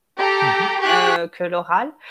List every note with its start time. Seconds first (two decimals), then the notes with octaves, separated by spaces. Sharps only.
0.18 G4 A4 G5 A#5
0.80 G4 G#4 C#6 F#6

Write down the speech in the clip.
mm-hmm. euh, que l'oral.